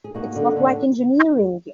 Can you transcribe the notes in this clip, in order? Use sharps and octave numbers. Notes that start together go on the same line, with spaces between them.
G#4
A#3 D#4 F#4
D3
D3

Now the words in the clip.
it's not like engineering.